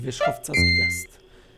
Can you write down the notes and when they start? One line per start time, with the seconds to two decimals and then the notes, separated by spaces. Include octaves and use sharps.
0.21 D5 E5 F5
0.54 F2 C7 D7